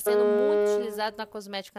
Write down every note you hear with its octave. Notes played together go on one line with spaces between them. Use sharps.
G#3